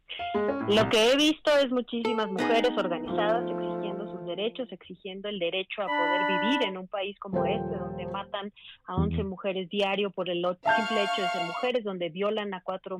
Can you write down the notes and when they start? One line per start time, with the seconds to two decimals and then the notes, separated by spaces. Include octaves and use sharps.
0.19 F5
0.34 G#3
0.48 C#4
0.60 A2
0.78 C2
2.05 A4
2.38 B3 D#4 G#4
3.03 F3 A3
5.87 D4 B5
7.32 D#1 F3 A4 A#4 C5 G5
8.97 E2
10.66 E5 F5 A5 C#6 F6 G6